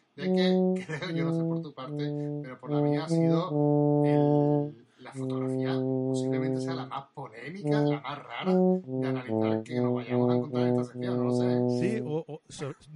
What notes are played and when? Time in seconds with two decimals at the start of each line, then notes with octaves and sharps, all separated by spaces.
0.21 F#3
1.02 E3
1.85 D3
2.68 D3
3.08 E3
3.50 D3
5.15 C3
7.64 D3
8.46 F#3
8.87 C3
9.28 A2
9.69 B2
10.10 B2
10.52 B2
10.94 B2